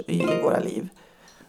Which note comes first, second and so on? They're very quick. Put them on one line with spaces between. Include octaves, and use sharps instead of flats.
C5 F4 D#5 A#4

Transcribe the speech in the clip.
i våra liv.